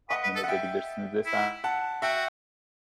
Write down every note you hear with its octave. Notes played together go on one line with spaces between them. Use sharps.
B4 D#5 F#5
B4
A4
F#5
E5 G5
E4
F#5 A5
F#4 E5 G5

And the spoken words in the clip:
tahmin edebilirsiniz vesaire